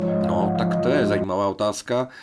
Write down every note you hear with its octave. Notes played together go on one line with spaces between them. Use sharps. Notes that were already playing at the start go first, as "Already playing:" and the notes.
Already playing: G#2 F3 C#5
D#5
G#2
F5
F3
F#5
F3 F5
D#5
F3
F#4
G#2
F4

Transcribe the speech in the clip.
No, tak to je zajímavá otázka.